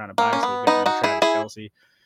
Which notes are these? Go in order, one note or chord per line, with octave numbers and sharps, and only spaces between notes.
A#3
C#4
B3
B3 D#4
D#4 F#4
E4 G#4
E4 G#4